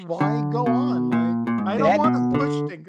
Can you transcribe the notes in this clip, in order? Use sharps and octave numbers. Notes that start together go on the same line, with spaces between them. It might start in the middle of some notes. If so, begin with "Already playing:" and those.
D3
B2
A#2
A#2
G#2
B2
D3